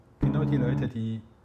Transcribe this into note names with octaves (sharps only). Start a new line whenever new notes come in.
D2 C#3 G#3 D4